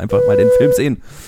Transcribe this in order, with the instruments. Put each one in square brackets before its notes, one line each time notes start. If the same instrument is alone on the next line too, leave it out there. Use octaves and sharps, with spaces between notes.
[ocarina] B4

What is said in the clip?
einfach mal den Film sehen